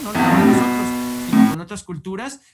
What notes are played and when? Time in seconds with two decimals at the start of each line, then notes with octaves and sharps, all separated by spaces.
0.15 E2
0.24 F2
0.32 G2
0.41 A2
0.50 B2
1.33 A2